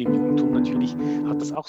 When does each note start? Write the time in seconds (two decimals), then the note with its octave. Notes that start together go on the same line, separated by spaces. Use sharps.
0.05 D3 B3
0.28 D3
0.53 E2
0.76 E2
0.99 D3
1.23 D3